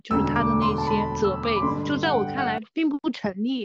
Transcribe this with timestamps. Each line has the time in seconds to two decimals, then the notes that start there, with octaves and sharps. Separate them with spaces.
0.11 E1 D2 D3 E6
0.36 D6
0.62 C6
0.78 A5
0.87 B5
1.24 E6
1.44 D6
1.56 B5
1.62 A1 G2 D3 C6
2.03 F#5
2.12 G5
2.38 F#5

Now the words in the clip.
就是他的那些责备，就在我看来并不成立。